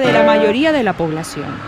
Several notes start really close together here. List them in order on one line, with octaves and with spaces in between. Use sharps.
F3 D4 F#3 A3